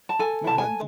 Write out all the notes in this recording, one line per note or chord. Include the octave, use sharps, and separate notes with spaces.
A5
A4 G#5
E4 A5
G#5